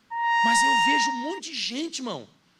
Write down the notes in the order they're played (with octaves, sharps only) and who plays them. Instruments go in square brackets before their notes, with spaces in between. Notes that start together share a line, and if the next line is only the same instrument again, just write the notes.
[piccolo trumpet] A#5